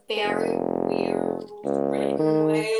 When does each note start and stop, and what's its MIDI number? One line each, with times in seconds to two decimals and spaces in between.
0.25 1.40 29
1.65 2.16 37
2.19 2.59 51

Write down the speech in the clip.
very weird written way.